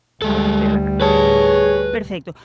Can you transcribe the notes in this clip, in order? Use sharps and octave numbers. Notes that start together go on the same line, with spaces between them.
D2 G3 G#3 A4
G#4 B4 C#5 A5